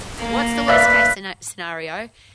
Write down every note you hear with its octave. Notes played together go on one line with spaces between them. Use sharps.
A#3
B4 D5 E5 F5